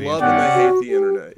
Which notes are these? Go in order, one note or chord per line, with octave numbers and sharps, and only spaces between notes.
B3 C#4 G4 D5 F#5
F#4
G4